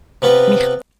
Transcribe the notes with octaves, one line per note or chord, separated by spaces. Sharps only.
C3 B3 F4 B4